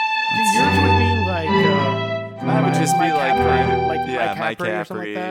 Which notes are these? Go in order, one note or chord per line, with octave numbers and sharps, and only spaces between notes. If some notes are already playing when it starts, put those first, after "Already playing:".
Already playing: A5
F#2 D#3 G3 B3
A2 E3 G3 C4 B5
E5
C3 E3 B3 G5
E2 B2 G3 B3